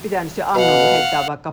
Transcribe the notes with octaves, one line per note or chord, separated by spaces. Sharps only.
B2 F5 F#5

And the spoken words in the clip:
pitänyt se Amnon lähettää vaikka